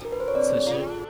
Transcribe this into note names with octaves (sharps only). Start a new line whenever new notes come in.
A#4
B4
C5
C#5
C4 D5
G#4
F4
G#4